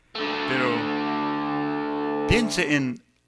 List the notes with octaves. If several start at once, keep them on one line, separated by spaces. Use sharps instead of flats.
D3 A3